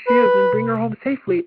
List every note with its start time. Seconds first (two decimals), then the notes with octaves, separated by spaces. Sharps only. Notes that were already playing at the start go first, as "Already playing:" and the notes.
0.08 B4